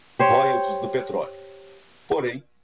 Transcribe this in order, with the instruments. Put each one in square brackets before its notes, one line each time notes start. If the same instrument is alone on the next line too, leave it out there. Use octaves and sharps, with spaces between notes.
[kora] G4 C5 C#5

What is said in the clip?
royalties do petróleo. Porém,